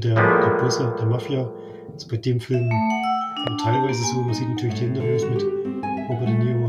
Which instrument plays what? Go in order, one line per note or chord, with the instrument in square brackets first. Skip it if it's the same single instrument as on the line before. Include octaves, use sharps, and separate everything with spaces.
[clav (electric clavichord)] A2 F3 G3 G#3 A#3 B3
[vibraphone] E5
A3
F#5
E6
G5
D4
A5
G4
A#3
G#5
[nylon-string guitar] D#4
F#5
A2
D3
F#4
G4
C4
G#5
E5
F#5
A3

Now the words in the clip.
der, der Busse, der Mafia. ist bei dem Film nur teilweise so. Man sieht natürlich die Interviews mit Robert De Niro